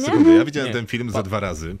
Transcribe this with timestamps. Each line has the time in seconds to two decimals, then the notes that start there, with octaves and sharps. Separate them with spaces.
0.12 E4
0.18 D4
0.24 E4